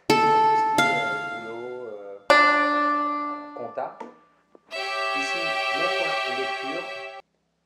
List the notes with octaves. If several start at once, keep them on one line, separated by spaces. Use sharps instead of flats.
A4
F5
D4
G4 C#5 E5